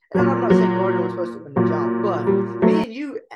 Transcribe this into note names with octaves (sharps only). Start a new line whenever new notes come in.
A#2 F#3
F#3
A#2 F#3
G3
F#3 A3